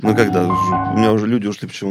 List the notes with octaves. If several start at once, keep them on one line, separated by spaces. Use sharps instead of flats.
G#1 F#2 D#3 F#5
C6
F#5